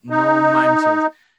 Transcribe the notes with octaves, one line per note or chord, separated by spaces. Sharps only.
D#4